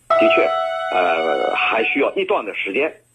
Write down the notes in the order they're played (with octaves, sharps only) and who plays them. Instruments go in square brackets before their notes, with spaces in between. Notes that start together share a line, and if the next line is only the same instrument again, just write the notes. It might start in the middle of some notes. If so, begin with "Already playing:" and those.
[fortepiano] E5 [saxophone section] F#5